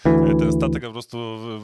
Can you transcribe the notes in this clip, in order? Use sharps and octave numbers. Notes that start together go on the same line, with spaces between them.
D2 E3